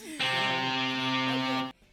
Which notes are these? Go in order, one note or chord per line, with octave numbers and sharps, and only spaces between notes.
C3 C4